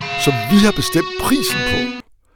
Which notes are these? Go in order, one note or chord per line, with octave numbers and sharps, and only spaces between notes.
F5 B5
F#4
B3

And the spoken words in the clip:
som vi har bestemt prisen på.